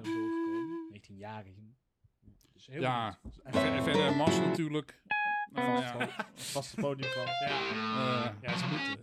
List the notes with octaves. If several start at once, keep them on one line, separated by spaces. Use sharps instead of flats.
E4
F2 C4 B4 C#5 E5
F#3 A#4 B4
D4 E5
A#2 C#3 F3 F#3 E4 F#4
G#5
B3
C5
F5
E4 G4
A2
F3 F#3
C#4 G#5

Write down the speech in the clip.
is doorgekomen. 19-jarigen. Dus heel Ja, ver- verder Mas natuurlijk. Eh, Vast, nou ja, vaste podiumklant. Ja, eh, ja, ze moeten.